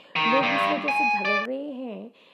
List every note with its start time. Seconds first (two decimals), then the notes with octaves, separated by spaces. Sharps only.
0.16 D#3
0.43 G2
0.88 G#5
1.25 D5